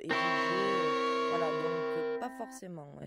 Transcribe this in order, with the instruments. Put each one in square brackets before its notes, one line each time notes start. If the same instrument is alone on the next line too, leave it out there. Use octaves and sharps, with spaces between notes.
[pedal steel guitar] C4 E4 [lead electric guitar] A#4 G5 [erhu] C#5